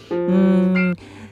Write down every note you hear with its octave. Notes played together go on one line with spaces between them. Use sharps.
F3
F6 C7 D7 E7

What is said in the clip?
うーん